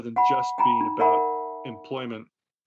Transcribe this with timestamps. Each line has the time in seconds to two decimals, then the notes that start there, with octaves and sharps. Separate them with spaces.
0.16 F#5 B5
0.58 G5 A#5 B5
0.81 D#4
0.99 A#4 D5 E5 F#5 A5 B5